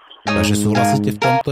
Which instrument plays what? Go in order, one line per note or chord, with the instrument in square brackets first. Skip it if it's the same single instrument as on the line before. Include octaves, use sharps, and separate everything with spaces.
[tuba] G#2 [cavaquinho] D#4 C#5 G#5 D#6
[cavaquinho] A#4 F5 G#5
A#4 F5 G#5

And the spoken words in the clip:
Takže súhlasíte v tomto,